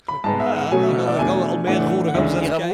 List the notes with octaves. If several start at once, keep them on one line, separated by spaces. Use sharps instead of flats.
B5
G#2 G#3 B3 A5
E5
F#5
B2 F#3 A3 C#4 G#5
E5
D5
E2 B2 A3 D4 G#5
A2 E3 A3 D4 F#5
F#5
D2 C#3 G#3 D4 E5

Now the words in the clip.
Club Anno. Ah, ja, nou, gaan, we, gaan we Almere Rode gaan we eens Hier hebben we